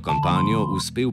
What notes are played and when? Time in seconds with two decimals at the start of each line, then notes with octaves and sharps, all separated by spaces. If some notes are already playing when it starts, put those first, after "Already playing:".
0.09 D3 A5
0.23 B5
0.30 F3 A#3
0.36 C6
0.50 D3